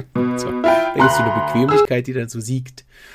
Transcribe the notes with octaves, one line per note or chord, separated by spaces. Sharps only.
B2
E4 F4 G5
D2 A#5 C6 F#6
G#4 E6